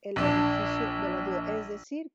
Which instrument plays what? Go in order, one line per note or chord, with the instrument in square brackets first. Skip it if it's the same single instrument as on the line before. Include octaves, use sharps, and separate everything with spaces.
[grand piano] A#1 D4